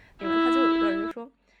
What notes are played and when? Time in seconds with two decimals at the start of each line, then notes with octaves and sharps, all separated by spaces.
0.23 E4